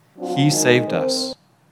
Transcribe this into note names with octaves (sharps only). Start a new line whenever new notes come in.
F#3 C4 D4 F4
D#3 G#3
C4 A#4 C5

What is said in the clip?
he saved us,